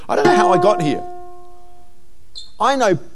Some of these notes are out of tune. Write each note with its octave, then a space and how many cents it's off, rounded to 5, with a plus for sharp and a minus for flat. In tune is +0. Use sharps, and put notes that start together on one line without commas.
F4 +35